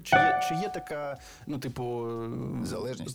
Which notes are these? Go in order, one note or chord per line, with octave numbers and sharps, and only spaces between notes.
D5 F#5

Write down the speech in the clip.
чи, є, чи є така, ну, типу. е, Залежність?